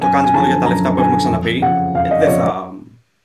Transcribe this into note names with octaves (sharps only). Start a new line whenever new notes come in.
F#2 G#5
G#5
D3 F3 A5
F#2 A#5
D3 F3 G#5
F2
C#3 F3 F#5
F2 F5
D#5
D5
C#3 F3 C#5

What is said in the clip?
το κάνεις μόνο για τα λεφτά που έχουμε ξαναπεί, ε, δεν θα,